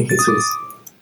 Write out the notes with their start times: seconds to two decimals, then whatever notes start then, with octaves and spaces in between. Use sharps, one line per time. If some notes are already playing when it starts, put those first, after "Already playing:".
0.09 A6
0.19 D#6
0.28 D6